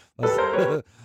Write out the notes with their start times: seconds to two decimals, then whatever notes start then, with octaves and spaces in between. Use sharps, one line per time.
0.23 G3 A4 B4
0.38 A#4 C5
0.53 G3 B4 C#5